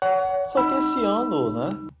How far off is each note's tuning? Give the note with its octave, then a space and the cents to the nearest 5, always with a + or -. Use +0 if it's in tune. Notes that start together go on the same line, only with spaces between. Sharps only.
C#5 +35 F#5 +15
D#4 +0 B5 +0 E6 +30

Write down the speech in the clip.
Só que esse ano, né?